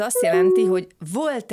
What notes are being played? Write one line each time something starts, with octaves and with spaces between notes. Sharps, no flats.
B4
E5
F#4